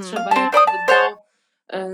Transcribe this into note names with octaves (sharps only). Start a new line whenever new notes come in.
F5
C4 A5
C5 D5 B5 D#6
A5
C5 C#5 F#5 A5